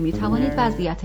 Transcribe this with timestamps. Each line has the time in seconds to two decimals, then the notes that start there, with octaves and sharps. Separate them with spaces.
0.13 G#2
0.22 A2
0.32 D3